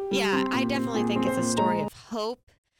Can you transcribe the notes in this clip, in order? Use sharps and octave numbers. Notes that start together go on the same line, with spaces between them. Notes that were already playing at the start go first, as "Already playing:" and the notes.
Already playing: G4
G3
C4
A#2
C4
A#2 G#4
C4
C5
A#2
G#3 A#5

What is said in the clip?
Yeah, I definitely think it's a story of hope.